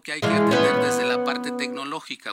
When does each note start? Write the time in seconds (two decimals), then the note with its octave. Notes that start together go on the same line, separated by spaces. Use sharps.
0.22 E3 F3 G#3
0.51 B3 C#4